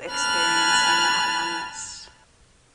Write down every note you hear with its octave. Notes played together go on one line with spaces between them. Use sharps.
G#5 A5 B5 F6 F#6